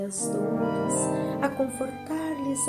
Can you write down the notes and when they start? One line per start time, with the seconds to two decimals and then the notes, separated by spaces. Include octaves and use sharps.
0.17 C3 D#3 G3 A#3
0.52 A#3
0.86 C4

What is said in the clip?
as dores, a confortar-lhes